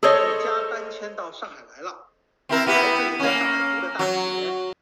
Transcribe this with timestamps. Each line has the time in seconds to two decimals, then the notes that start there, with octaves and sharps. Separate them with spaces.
0.03 G#4 A4 C5 C#5 D#5
2.49 C4 E4 A#4
2.67 B3 E4 G4
3.20 A#3 C#4
3.99 F#3